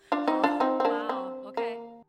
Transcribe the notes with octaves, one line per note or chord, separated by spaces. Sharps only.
D4 F4
C4 D#4
D4 F4
C4 D#4
C4
A#3 D4
C4
A#3